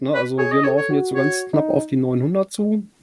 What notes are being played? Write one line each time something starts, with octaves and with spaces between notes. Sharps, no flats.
B4
G#4 C#5
D#5
A4 C#5
C#5
F#4
F#4 C#5
D#4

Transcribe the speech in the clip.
Ne? Also wir laufen jetzt so ganz knapp auf die 900 zu.